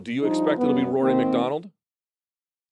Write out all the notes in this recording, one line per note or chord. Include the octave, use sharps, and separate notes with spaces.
F3 G3 D4 D#4
F#2 G3 B3
D#3 A#3 C4